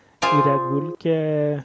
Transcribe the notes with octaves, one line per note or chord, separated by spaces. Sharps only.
F4 G#4 C5 D5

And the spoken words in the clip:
η Red Bull και